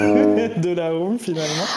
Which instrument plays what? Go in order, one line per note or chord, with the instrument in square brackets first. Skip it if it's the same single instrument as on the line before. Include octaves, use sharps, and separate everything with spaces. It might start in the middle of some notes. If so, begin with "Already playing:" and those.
Already playing: [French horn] G#2